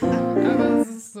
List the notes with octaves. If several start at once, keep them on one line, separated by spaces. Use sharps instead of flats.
A#2 F3 C4 F4
D4 G4
C4 F4
A#3 D4